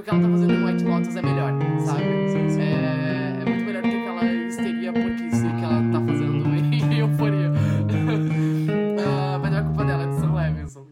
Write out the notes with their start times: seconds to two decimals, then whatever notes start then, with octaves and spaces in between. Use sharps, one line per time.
0.12 F3
0.49 A#3
0.86 A#3
1.24 C#3
1.61 D#3
1.98 G3
2.35 D#3
2.72 C3
3.10 F#3
3.47 A#3
3.84 A#3
4.22 A#3
4.59 A#3
4.96 A#3
5.33 A#2
5.70 A#2
6.08 D3
6.45 D3
6.82 D3
7.19 D3
7.56 G#2
7.94 D#3
8.30 D#3
8.68 G#3
9.05 C#3
9.43 D#2
9.80 C#3
10.17 D#2